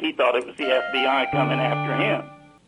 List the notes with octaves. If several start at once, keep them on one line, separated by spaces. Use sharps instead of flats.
D#5 F5
G5
D3 D4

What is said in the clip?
He thought it was the FBI coming after him.